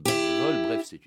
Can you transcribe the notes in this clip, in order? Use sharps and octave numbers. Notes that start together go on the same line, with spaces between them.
E4 G4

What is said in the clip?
bénévoles. Bref, c'est